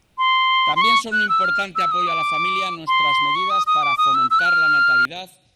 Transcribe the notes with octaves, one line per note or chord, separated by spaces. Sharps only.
C6
C6
C#6
F#6
E6
F6
E6
D#6
D6
C6
C#6
D#6
D#6
D6
D#6
E6
E6
F#6
F6